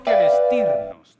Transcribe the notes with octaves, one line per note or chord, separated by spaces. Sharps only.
B4 D5 E5 F5 G5